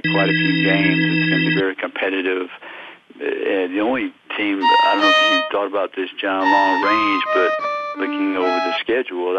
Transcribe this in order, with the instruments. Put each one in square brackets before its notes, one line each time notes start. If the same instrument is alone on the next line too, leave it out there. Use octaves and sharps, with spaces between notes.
[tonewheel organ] E3 D#4
[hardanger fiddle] A#5
D#5
[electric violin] A5 A#5
C6 D#6
D#5
D5
D4
E5 G#5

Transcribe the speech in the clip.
quite a few games. It's going to be very competitive. And the only team, I don't know if you thought about this, John, long range, but looking over the schedule,